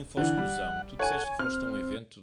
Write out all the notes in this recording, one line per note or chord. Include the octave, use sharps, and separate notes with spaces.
D3 E3 F#5
G3
A4 C#5 F#5 G#5
C4 F6